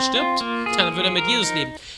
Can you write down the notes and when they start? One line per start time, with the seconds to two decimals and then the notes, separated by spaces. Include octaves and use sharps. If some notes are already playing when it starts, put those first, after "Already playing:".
Already playing: C4
0.16 F4
0.41 A#3
0.66 G#4
0.91 F3
1.18 A#4
1.43 D#4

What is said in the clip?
stirbt, dann würde er mit Jesus leben.